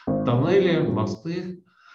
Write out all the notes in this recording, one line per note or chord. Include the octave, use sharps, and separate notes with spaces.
G#1
F3
G2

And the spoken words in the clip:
тоннели, мосты,